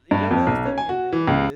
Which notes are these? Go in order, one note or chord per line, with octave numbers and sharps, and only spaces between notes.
G2
F2
B1
C#4
G#5
F#4
E3
C#2